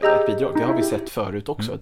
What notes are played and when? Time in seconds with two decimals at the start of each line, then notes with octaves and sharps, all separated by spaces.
0.02 G4 G#4 D#5 A#5 E6 G6
0.55 D#4
0.68 E4
0.81 G4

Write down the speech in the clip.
eh, ett bidrag. Det har vi sett förut också, Mm.